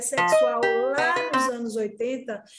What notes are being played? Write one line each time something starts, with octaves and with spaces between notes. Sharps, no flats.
F3
D#5
G4
B3
B4
C4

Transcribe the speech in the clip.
sexual lá nos anos 80,